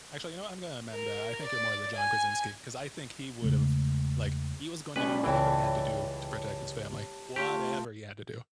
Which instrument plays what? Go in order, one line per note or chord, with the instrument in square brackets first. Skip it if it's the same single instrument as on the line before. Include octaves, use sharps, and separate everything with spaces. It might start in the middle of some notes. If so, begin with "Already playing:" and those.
[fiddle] A#4
D5
G#5
[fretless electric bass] E2 C#3 G#3 A3
[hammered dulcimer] G3 [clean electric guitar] G#3 C#4 F#4 [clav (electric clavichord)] B4
[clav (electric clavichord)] C#2 E3 [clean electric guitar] B4 C#5 G5 [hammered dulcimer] D5 E5 A5
[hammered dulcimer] A3 F4 [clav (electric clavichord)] G4